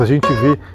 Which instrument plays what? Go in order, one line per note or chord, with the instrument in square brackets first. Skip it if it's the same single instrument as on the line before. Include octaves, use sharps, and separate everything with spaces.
[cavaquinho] C#5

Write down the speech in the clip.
A gente vê